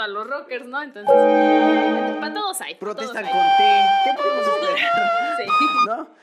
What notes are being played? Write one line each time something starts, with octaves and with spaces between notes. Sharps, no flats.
A3 D#4 B4 C#5 G5 G#5
G5
D5
F5
D#6